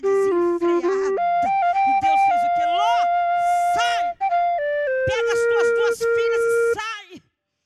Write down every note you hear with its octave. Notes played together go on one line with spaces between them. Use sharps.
G4
F4
F4
F4
G4
F5
G5
F5
G5
G5
F5
G5
F5
D5
C5
A#4
A#4